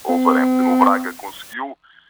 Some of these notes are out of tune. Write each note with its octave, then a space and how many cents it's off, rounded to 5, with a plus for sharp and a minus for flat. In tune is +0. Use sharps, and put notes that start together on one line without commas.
C4 -35